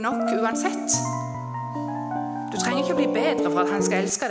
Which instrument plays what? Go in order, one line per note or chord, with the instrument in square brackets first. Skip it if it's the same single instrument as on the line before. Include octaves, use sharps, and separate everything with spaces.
[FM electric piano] A#3 F5
E5
F5
D4
B2 A#5
C6
B5
B2 B5
A#5
D4 A#5
G#5
A5
F#5
D4 G5
G5
F#3 F#5
C#5
C5
C5
D4 B4
A#4
D4 A4
A4
F#3 A#4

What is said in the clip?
nok uansett. Du trenger ikke å bli bedre for at han skal elske